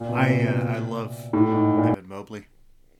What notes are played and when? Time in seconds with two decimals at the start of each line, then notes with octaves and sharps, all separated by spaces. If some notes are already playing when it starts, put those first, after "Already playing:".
Already playing: A#2
0.09 B2
0.18 C3
0.27 B2
1.33 A2
1.52 G#2
1.77 A#2